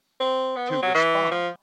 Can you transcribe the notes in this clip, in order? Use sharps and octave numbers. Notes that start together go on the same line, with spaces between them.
C4
B3
C4
F#3
E3
F3